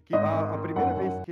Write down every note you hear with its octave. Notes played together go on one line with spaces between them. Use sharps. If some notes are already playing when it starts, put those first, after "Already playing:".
G#2 D#5
D#3
D#3
F#2 F#5
F#2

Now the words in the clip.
que a, a primeira vez que